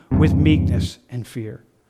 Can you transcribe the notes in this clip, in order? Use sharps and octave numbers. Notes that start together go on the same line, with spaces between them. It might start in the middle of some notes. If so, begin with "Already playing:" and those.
E2 G2 C3